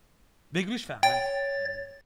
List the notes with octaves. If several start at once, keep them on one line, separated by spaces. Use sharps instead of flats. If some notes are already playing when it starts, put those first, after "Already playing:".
C#5 G5 A6